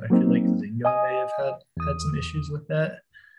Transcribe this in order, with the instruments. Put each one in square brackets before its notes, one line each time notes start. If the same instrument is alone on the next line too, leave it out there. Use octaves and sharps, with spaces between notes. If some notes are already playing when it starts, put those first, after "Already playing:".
[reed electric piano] F#3 A#3 C4 D#4
D#5 G#5 D#6
E2 D#6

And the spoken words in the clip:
I feel like Zynga may have had had some issues with that.